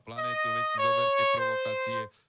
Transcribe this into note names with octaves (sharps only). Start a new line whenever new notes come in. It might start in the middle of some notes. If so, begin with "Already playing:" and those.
D#5
C#5
C5